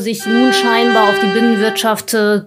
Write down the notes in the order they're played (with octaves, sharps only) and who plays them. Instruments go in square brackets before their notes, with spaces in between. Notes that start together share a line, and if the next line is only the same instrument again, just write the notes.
[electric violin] G4 G5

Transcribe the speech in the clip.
sich nun scheinbar auf die Binnenwirtschaft äh,